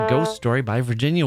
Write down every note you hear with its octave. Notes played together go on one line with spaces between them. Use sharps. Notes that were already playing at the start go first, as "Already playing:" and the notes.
Already playing: A3